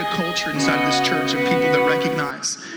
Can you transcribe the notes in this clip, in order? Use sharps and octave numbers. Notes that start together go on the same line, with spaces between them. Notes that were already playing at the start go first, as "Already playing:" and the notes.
Already playing: G#4 D#5 G#5
C#3 B3 F#4 D#5 F#5
B3 F#4 B4 F#5